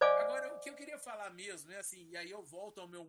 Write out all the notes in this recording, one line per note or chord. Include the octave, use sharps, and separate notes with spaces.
C5 D5 D#5 F5 G#5 D6